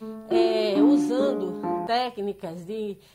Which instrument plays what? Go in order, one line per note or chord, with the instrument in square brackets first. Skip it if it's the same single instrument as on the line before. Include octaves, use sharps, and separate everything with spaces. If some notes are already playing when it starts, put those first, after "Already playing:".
Already playing: [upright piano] A3
[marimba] F4 [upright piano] F#4
[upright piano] F3 [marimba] D4
[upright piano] G#3
F3